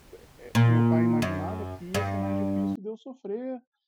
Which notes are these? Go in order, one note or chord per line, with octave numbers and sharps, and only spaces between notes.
A#2
F#2
G2